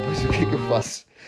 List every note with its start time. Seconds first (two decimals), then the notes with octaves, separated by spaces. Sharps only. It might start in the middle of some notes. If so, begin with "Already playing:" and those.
Already playing: G#2 G4
0.50 A#2